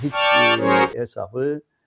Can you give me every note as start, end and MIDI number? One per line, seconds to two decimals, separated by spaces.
0.13 0.54 74
0.13 0.54 79
0.13 0.54 81
0.13 0.54 85
0.13 0.54 89
0.58 0.84 54
0.58 0.84 61
0.58 0.84 68
0.58 0.84 70
0.58 0.84 72
0.58 0.84 73